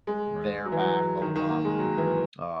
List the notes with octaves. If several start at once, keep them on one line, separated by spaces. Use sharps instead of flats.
G#3
F#3
E3
F#3
D#3
D#3
A#3
G#3
F#3
E3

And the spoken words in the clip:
Right. there, back, blah blah blah.